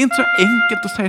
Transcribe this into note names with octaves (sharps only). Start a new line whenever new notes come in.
F5